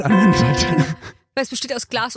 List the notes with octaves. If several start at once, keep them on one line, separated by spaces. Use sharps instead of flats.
B3 F4 C5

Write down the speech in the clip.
anhören sollte. weil es besteht aus Glas